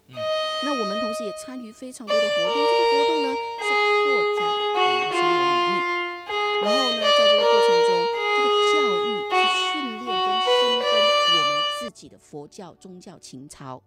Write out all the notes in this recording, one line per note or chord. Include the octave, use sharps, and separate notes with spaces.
D#5
D5
A#4
G#4
G#4
F#4
F4
G#4
D#5
D5
A#4
G#4
F#4
F#4
B4
D5